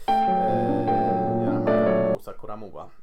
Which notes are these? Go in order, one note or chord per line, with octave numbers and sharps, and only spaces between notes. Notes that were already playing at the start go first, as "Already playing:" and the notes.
A3 G5
F#3
A#2
D4
A3 G5
F#3
A#2
D4
A3 D5
F#3 C#5